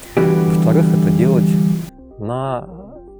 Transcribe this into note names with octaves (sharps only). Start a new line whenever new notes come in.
D3 E3 G3 B3 F#4 G4